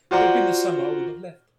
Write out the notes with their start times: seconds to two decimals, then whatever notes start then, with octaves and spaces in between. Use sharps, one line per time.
0.11 F4 F#4 C5 D5 F#5 A#5